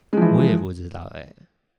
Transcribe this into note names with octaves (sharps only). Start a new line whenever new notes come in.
E3 F3 G#3